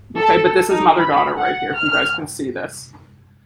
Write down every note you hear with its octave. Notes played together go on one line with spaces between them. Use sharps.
A4
D#4
B5
F#5
F6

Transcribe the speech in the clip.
Okay, but this is mother daughter right here. If you guys can see this,